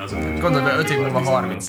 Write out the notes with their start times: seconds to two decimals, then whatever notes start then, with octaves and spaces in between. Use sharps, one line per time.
0.11 D#2
0.48 C4
0.83 G#4
1.11 F#3